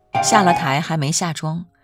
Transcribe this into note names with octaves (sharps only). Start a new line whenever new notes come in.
C3 F5 G5
F5 G5
C3
F#5 G#5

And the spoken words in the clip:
下了台还没下妆，